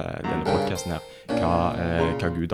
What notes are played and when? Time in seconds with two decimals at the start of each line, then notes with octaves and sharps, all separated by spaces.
0.24 F#2 A#3 F#4
0.46 G2 C#3 A4 A#4 G5
0.75 C5
1.29 A#2 C#4 D4
1.98 C#3 A#5 C6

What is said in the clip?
denne podkasten her. Hva, hva Gud,